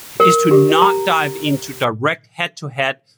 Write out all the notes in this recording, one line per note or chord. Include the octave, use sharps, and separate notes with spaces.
A#4
G4
A#5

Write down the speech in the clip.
is to not dive into direct head to head